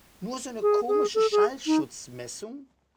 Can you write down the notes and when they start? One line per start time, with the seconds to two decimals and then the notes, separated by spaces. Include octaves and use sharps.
0.62 G#4
0.88 G#4
1.15 A4
1.32 G#4
1.67 D#4